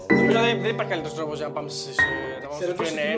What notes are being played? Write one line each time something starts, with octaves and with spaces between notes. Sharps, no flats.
C#3 G3 A#3 B6
A#6